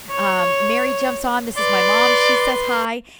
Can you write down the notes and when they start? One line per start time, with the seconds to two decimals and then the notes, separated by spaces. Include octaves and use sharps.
0.10 C#5
1.57 B4 D5 C6